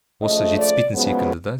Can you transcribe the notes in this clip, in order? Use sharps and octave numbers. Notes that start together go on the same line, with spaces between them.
C#3 F3 A3 D#5
D5
F#2 C#3 F3 G#3 B3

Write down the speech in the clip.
осы жетіспейтін секілді да.